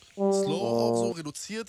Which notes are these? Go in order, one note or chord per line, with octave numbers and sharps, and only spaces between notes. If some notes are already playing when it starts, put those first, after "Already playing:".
G3
A#2